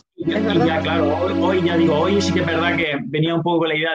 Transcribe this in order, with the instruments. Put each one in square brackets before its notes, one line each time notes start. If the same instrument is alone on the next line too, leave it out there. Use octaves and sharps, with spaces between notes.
[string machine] F#2 C#4 E4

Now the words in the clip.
Y ya, claro, hoy, ya digo, hoy sí que es verdad que venía un poco con la idea